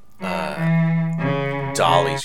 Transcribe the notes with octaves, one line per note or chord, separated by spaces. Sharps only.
F#3
E3
C#3
C#3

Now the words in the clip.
uh dollies.